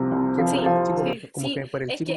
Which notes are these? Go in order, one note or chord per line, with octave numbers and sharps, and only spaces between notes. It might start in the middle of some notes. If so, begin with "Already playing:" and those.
Already playing: C2 C3 F3
C2
F3
F3